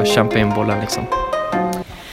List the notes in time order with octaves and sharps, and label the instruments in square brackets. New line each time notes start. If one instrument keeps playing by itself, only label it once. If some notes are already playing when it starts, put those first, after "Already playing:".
Already playing: [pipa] F3 [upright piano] G#3
[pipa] C4
F4
A#4
C4
F#4
C5
D#5
[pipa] F3 [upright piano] F#3